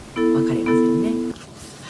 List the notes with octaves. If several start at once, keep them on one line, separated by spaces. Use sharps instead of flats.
B3 E4 A4
B3 E4 A4